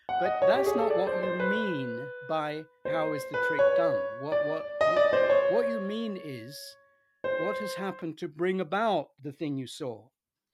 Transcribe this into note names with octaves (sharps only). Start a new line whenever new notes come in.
F#5
D#5
C#5
G4
G#4
A4
D5
C5
C5
B4
C5
B4
C#5
D5
D#5
D5
C5
C#5
C5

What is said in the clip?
but that's not what you mean by how is the trick done. What what you what you mean is what has happened to bring about the thing you saw.